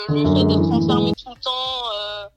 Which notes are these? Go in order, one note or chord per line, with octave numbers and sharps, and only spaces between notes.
D3
F#2
G#3
E3
A2
G#3